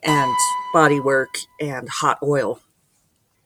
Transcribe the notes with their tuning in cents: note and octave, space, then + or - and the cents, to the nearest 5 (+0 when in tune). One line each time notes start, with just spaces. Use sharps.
B5 +10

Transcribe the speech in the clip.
and body work and hot oil.